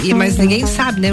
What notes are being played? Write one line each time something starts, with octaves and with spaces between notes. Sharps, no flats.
A#3
G3
G#3
G6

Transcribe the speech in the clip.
E, mas ninguém sabe, né?